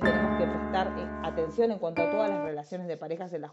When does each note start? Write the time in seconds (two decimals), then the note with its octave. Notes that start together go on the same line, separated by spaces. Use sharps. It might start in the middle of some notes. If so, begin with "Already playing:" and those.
0.01 D2 G#3 A6
1.97 D4 D7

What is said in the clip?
tenemos que prestar eh, atención en cuanto a todas las relaciones de parejas en las